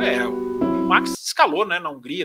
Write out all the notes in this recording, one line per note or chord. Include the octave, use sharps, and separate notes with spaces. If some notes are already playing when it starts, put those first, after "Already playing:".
Already playing: G3 B3 F#4
F#3 C4 E4